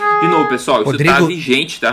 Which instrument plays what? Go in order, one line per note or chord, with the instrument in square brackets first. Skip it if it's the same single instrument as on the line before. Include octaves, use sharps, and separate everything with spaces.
[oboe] G#4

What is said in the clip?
De novo, pessoal, isso está vigente, tá?